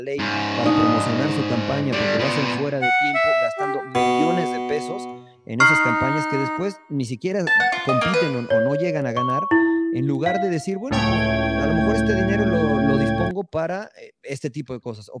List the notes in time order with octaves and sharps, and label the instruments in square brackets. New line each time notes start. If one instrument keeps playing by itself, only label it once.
[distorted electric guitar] G#2 C#4
[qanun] D4 D#4
[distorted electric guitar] D3 G3 [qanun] D5
[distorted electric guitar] A#2 B3
[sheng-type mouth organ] F#5
E5
G4
[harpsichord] B2
[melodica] D#4 [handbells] C#6 F6 C7
[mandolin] A5
F#5
F4
D#5
A#3
B4
[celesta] C#5
C#6
E4
F5
[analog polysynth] C#2 A2 A3 C#5 G5 G#6